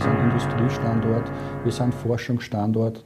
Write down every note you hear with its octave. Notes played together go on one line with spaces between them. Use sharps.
G1 C#3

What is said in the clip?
sind Industriestandort, wir sind Forschungsstandort.